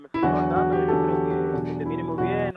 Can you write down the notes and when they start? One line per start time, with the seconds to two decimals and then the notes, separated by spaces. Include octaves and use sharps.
0.14 E4
0.23 E2 D3 F#3 F#4
0.56 F#4
0.73 G4
0.88 E2 D3 F#3 A4
1.10 G4
1.31 G4
1.54 E2 B2 F#3 D4
1.86 E4
2.18 E2 B2 F#3 F#4